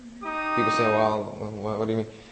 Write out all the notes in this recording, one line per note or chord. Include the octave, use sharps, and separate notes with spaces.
D#4 G4 D#6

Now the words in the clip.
People say, well, what, what do you mean?